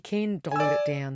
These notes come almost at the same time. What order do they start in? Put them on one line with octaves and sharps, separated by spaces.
G#5 E6 D5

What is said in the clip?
can dilute it down